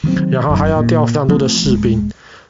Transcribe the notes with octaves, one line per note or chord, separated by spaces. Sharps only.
D#3 F#3 A3 C4
F1 F#2 C3 D#3
A#2
F3 A3 C4
D#1 G#3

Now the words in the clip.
然后还要调非常多的士兵。